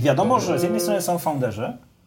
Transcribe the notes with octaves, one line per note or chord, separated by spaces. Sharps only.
E3
C3
B2
D3
F3